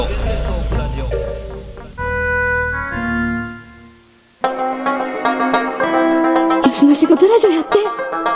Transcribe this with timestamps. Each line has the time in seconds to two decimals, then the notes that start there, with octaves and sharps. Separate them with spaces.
0.22 E2 D3 E5
0.70 A#1 A2 C3 D#3 A5
1.11 G4 A#4 C#5 D5
1.99 D#1 B4
2.73 C#4
2.92 D1 A#3 F4
4.41 C4 D#4 F#4
5.83 E4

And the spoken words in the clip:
よしな仕事ラジオやってよ